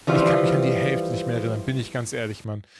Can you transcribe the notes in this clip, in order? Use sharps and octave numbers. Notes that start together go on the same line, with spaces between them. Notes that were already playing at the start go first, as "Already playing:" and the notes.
E3 F3 G3 F4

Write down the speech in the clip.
Ich kann mich an die Hälfte nicht mehr erinnern, bin ich ganz ehrlich, Mann.